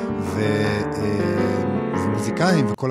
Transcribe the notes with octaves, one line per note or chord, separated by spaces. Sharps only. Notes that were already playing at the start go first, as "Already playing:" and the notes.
Already playing: G3 A3 A#3
D3
F#2
D3
D#2
D3
A3
F3
F#3 B3
C#3
A3
F#2
G#3
F3
G#3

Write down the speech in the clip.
ו, אה, ומוזיקאים וכל